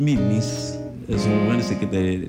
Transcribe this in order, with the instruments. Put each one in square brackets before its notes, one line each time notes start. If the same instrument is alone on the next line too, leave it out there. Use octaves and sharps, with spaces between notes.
[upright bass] B2 G3 [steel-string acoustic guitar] D4 D#4 G#4
[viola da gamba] F3 G#3 [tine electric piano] G3 [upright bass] A#3 [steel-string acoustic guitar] D4 G#4